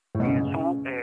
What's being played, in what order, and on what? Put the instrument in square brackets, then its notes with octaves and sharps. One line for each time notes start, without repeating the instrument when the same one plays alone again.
[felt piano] A2
B2
C#3